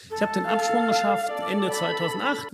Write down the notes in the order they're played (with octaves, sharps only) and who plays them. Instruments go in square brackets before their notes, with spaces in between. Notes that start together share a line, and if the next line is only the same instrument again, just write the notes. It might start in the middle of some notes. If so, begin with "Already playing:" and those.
[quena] A4
[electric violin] F5
[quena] A4 [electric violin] D5
[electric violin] B5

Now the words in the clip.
ich habe den Absprung geschafft Ende 2008.